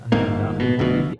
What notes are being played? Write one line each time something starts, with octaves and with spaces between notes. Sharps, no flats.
D1 G1 G#2 A#3
B2
F1 D2 B2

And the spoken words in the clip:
اندر داخل ہوتے ہی